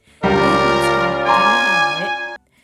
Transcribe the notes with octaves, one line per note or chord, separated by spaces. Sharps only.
C#2 G3 C#4 F4 A#4 D5
G#5 A#5 C6 D6